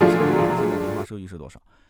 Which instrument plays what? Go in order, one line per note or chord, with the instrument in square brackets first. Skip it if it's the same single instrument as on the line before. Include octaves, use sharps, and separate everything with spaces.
[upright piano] F3 [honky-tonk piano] F#3 A3 D4 F4 G#4
[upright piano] D3
F#3
F3
F#3
G#3